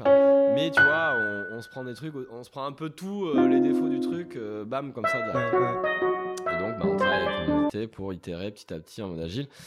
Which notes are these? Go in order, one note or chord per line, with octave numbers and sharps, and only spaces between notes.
C#4
F#6
C4 D#4 F4
E5
C#5
F#4
D#5
F#4
E5
G3
C5
G#5
D5
D4